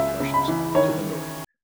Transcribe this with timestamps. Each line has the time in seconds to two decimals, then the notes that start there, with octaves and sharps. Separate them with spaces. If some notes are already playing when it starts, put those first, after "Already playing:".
Already playing: C#2 E5
0.20 C#3
0.34 B5
0.48 E3
0.75 D#3 C#5